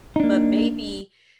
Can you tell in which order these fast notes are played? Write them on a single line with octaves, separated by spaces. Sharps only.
D#4 D4 A#3